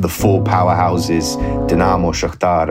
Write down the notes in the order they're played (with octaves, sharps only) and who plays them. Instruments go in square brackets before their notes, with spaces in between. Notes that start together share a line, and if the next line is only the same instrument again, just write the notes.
[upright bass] G#2 A3 [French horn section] C#3 B3
[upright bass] G#1 D4